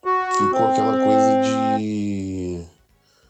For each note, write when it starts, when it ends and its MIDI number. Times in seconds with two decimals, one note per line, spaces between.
0.05 0.51 66
0.52 1.76 60